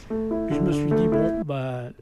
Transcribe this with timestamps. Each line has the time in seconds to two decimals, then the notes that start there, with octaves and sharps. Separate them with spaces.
0.10 A3
0.31 E4
0.51 D3
0.72 D3
0.91 A3
1.12 E4